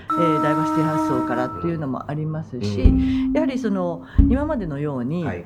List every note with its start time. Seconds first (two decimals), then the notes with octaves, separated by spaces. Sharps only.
0.10 D#4 E6
2.85 C4
4.19 C#4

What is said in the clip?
えー、ダイバーシティ発想からっていうのもありますし、うん、やはりその今までのように、